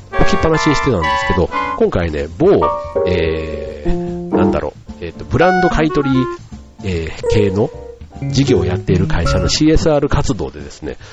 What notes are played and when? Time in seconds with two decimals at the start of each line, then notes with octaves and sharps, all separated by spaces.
0.12 A3 A#3 G4 C#5
0.53 A#4 E5 A5 B5 C6 D6
1.01 C#5 G5 A5 B5
1.52 C#4 D4 B4 C6
2.61 D5 A#5 C#6 D6
2.95 G4 G#4 A#4 C#5
3.85 F3
4.32 G3 D#4 F4 A4
5.41 F#5
5.71 A#3
5.89 F#4
6.02 C#4
6.14 F4
7.23 A#4 B4
8.22 C#3
8.46 G#2 F#4
8.88 D#3
9.24 B1 C#3 C#5 E6 F6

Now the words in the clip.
置きっぱなしにしてたんですけど、今回ね、某、えー、なんだろう、えっ、ー、と、ブランド買取、えー、系の 事業をやっている会社の CSR 活動でですね、